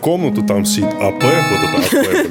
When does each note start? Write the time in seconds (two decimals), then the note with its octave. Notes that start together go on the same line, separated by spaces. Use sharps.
0.19 G#3
0.82 B3 D#4
1.20 C3 D#3 G#5 E6 A6 C#7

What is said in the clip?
комнату, там сидит АП, вот это АП,